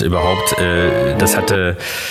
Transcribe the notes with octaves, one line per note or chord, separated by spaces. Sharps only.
A4 D#5 B5 C6
E4 F4 G#4 C#5
G#3 B3 D#4 A4 A#4